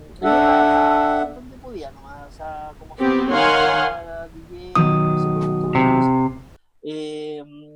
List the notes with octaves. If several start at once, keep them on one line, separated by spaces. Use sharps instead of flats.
D4 A4 E5 F#5
B3 C4 G4
D#3 C#5 F5 F#5 G#5 C6
B2 D#3 F#3 D#6
C3